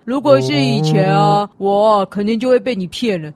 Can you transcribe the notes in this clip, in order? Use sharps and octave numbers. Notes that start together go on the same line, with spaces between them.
C3
C#3
D#3
D#3